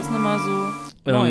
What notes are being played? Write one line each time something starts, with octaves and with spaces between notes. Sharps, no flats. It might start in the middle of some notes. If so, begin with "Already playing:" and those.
Already playing: D3 A#3 C#4 E4
D6